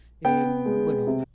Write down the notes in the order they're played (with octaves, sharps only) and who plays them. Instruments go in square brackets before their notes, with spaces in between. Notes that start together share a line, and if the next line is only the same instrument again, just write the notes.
[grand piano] B3 G5
G#3
C3